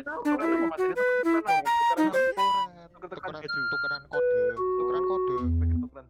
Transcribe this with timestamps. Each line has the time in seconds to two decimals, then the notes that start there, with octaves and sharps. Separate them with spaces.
0.25 D4
0.41 E4
0.78 F#4
0.96 B4
1.24 E4
1.47 G5
1.66 A#5
1.97 D#4
2.13 C5
2.37 B5
3.48 F6
4.14 B4
4.58 F#4
5.40 E2